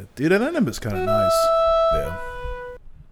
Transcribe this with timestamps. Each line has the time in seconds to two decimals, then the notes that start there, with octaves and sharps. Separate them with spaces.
0.93 F#4
1.07 E5
2.05 B4